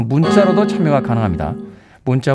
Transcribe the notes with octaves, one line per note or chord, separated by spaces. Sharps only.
D#2 G#3 F#4 G#4 C6